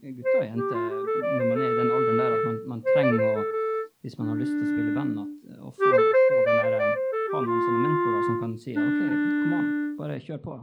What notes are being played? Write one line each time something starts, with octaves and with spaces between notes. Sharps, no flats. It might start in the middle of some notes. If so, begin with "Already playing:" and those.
C5
G4
F4
G4
A4
D5
C5
A4
C5
D5
A4
C5
A4
A4
D4
G4
C5
A4
C5
C5
D5
C5
D5
C5
A4
G4
F4
D4
D4